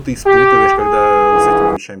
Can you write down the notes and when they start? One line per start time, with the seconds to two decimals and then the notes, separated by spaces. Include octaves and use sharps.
0.26 G4
0.79 G#4
1.31 A#1 G#2 E3